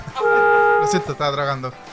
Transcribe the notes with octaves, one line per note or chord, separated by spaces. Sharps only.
G#4 A#4